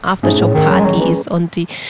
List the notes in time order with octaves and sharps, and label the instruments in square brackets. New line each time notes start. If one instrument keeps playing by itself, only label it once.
[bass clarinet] G#2 [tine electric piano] A3 C#4 G#4
[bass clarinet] G#2
A2
D#3
F#3
G#3
F#3
E3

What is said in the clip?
Aftershow-Partys und die